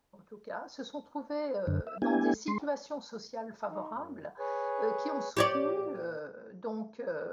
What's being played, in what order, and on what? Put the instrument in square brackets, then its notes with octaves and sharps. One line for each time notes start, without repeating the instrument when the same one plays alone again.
[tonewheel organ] F#2 D3
E5
B3 D4 E4 G4 G#5
G#3 C6
[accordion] D#4
F#2
G#4 B4 C#5
[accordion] A#2 [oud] G4 C#5 D5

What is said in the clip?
en tout cas, se sont trouvés euh, dans des situations sociales favorables euh, qui ont soutenu donc